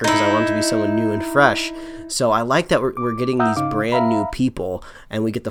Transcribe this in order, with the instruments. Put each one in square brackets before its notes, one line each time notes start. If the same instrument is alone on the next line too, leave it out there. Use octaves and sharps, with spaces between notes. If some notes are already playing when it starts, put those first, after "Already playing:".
[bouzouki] D#4 E4
[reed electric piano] D6
E5 F#5 A#5 D#6 E6 G6
C#3 D#4 F5 D6
E5 F5 A#5 B5